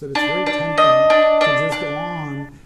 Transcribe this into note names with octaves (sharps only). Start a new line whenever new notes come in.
D4
D4
D#5
D4
D4
D4